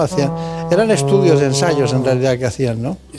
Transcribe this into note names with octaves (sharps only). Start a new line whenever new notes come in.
F#3
E3
C#3
C#3
D3
D3
C#3
B2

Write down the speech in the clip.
Hacían, eran estudios, ensayos en realidad que hacían, ¿no?